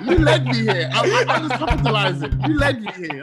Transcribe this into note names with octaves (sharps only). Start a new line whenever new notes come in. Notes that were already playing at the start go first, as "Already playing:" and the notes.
C3
D#3
C#3
C3
A#2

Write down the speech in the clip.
You led me here. I, I, I was capitalizing. You led me here.